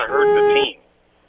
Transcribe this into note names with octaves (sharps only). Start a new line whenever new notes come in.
G#4